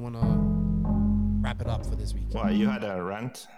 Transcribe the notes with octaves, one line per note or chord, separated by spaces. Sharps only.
F#1 D3 E3 G#3
F#1 G#3
D#1
G#1
G#3